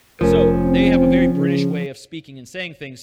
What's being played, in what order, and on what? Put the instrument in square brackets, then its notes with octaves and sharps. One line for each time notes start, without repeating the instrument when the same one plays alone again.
[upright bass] F1 [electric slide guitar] F3 C#4 [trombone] A#4
[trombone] C4
C#3